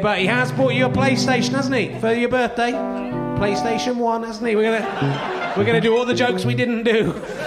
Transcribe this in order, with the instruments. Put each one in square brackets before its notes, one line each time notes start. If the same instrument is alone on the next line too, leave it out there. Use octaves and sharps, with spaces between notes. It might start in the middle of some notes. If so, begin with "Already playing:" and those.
[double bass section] B2 D3 G3 B3
[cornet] G3 [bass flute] B3 [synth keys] E5
[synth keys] C3 E3 F4 [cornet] D4
[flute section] F#5
[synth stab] G4
C#3
C6
F#4
F5
A2
E3
B5
D#6
A#2
F#3
B2